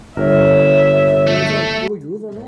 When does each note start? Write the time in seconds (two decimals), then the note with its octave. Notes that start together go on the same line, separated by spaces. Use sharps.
0.17 G1 A#4 C#5 E5
1.27 A3